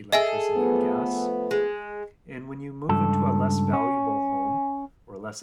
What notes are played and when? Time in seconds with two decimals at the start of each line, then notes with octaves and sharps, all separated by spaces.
0.13 G#4 A4 D#5 E5 G#5
0.57 F3 A3 B3
1.51 G#3
2.89 C#2 G2 A4
3.73 C#4